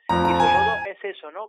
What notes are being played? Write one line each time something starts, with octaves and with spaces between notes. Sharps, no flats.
F2 F3 A#5
A#5
G#5
G#5